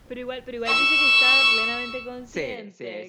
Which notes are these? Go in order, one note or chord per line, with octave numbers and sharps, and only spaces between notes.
C#6 E6